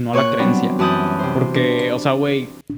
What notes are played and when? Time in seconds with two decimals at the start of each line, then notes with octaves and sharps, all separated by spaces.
0.13 A#2 C#5 C#6 F#6
0.39 F#3 G3 B3 C4 D4
0.79 F#2 E3 A5 D#6 F#6 G6
1.19 C3 C5
1.55 D4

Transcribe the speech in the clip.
no a la creencia. Porque, o sea, güey,